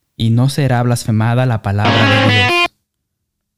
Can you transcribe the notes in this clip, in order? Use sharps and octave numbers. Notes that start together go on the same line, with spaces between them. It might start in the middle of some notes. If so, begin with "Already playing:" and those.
A#2 C#4
C4 C#4
B3
F4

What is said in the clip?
y no será blasfemada la palabra de Dios.